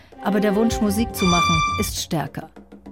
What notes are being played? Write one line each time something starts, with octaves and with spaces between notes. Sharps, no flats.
C4 G4
D6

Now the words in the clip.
aber der Wunsch, Musik zu machen, ist stärker.